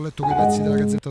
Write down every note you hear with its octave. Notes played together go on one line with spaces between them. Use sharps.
G#5
F#5
G#2 D#5
G#2